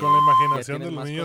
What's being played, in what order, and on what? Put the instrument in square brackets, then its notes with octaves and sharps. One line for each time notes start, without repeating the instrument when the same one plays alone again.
[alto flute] C6